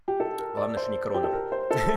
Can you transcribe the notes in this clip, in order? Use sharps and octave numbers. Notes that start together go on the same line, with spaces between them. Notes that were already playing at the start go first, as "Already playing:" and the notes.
G4
A4
A#4
D5
C5
G4
A4
A#4
C5
A4